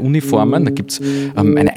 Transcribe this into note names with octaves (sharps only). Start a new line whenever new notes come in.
C#3
C#3
D3